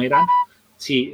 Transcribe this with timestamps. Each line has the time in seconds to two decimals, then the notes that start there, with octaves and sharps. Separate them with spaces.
0.13 B5
0.28 B5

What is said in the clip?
eran, si